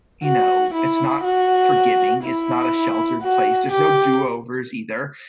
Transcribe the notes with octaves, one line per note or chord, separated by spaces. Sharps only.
F#4
E4
F#4
E4
F#4
G4